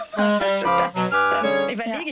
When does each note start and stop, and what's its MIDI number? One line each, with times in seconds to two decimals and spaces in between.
0.17 0.35 56
0.40 0.59 55
0.65 0.84 37
0.65 0.84 53
0.65 0.84 72
0.65 0.84 77
0.65 0.84 83
0.65 0.84 86
0.96 1.06 47
0.96 1.06 54
1.12 1.40 43
1.12 1.40 71
1.12 1.40 80
1.12 1.40 86
1.12 1.40 89
1.43 1.67 50
1.43 1.67 55
1.43 1.67 61
1.43 1.67 68
1.43 1.67 73